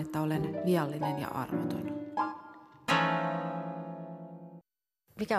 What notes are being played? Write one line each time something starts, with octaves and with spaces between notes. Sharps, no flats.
E3 G4
D5 E5
C#4 C#5 F#5 G#5 A#5
G2 A#2 E3 F#3 C#4
D4
G#5 A5 C6 D6 F6
E3 F3 A3 C#4 D#4 F4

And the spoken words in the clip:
että olen viallinen ja arvoton. Mikä